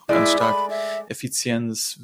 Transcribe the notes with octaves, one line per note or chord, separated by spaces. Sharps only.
G#3 A3 E4 D5
B5
E5